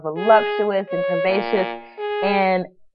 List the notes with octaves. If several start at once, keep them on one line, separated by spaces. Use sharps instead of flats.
G#4
C#5
A#2
G#4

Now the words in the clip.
voluptuous and curvaceous, and